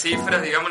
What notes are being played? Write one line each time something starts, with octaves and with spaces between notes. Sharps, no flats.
F#2 B3
F#3 B3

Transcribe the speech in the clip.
cifras, digamos,